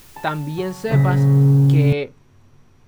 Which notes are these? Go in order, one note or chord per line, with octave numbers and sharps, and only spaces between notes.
A5
F#3
A#1 C#3 F#3 A#6 B6